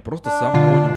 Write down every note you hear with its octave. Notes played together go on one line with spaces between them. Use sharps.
D4
B2 D3 F4